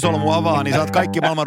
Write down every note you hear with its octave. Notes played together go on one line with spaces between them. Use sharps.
G#2
G2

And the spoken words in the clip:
solmu avaa, niin saat kaikki maailman